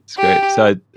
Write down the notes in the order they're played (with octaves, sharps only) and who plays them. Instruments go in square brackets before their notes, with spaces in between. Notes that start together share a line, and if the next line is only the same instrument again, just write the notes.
[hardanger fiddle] G4